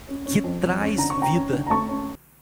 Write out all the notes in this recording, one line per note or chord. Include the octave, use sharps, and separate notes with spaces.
C#4
C#4
F2
F2
C#4
D3 A#5
C#6
C#4
G5 A#5
C#4
D3
A#5
A3 A5 C#6
C#4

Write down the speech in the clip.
que traz vida.